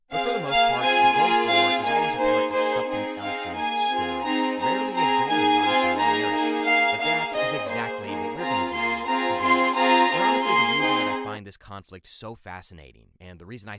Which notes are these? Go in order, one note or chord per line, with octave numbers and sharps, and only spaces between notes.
C4 G#4 F5
A#3 G#4 F5
C4 F4 G#4 G#5
A#3 F4 G#4
C4 F4 G#4 F5
A#3 D#4 G#4 G#5
A#3 D#4 G#4 C5
A#3 D#4 G#4 C5
C4 D#4 G#4
C4 D#4 G#4 F5
A#3 G#4 G#5
C4 F4 G#4
C4 D#4 G#4 A#5
C4 G#4 A#5
C4 G#4 A#5
A#3 D#4 G#4 G#5
C4 F4 G#4
A#3 D#4 G#4 A#5
A#3 D#4 G#4
A#3 G#4 F5
A#3 D#4 G#4 F5
C4 G#4 D#5
A#3 G#4 C5
A#3 D#4 G#4
C4 F4 G#4 A#5
A#3 F4 G#4 C6
C4 F4 G#4 A#5
C4 F4 G#4 C6
C4 F4 G#4 A#5
C4 F4 G#4
A#3 G#4 C6
C4 D#4 G#4